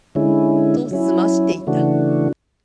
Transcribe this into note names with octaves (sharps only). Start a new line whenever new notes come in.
D3 G#3 C#4 E4
F#3 C#4 E4
C#3 E3 A3 D4 F#4